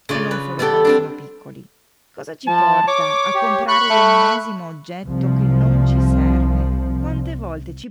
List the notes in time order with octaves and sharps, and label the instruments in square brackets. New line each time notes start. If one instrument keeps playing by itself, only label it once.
[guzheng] C#3 F4 D5
B4
G3 B3 G4 A4 G5
G3 C4 D4
[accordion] F3 [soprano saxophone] A5
[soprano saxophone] C#5 [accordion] D6
[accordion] G4
B5 C#6 F#6
[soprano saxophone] A3
[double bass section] C2 F3